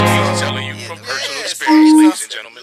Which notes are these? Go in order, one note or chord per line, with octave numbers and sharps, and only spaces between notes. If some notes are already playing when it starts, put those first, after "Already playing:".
Already playing: G#2 F3 G#3 C4
D#4